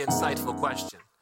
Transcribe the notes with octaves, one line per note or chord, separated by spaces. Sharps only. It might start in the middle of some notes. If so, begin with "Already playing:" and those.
F#2 D#3 G#3 B3 F#5